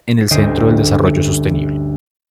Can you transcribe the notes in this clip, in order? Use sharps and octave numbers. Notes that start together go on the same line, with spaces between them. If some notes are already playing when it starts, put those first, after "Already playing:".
G1 D2 C#4 D#5 G5 C7